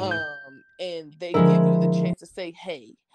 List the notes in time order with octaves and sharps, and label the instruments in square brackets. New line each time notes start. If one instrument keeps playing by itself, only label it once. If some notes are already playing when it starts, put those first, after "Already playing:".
[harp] G6
[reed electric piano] D3 A#4 [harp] F3 G#3 E4